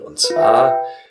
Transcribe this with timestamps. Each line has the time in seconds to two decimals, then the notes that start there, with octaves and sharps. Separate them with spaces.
0.24 B4
0.30 F4
0.36 E5
0.42 G5
0.48 B4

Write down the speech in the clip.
Und zwar